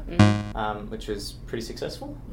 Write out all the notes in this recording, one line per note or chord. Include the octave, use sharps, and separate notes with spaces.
G#2